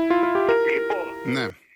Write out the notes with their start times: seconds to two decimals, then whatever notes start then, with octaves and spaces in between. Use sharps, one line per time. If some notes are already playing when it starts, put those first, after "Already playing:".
Already playing: E4
0.10 F4
0.23 F4
0.35 G4
0.49 A#4